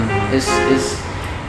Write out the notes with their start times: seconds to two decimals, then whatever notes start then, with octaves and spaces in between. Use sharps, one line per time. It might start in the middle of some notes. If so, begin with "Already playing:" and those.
0.08 G4
0.45 G#3 C4 F4 G#4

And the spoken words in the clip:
Es, es-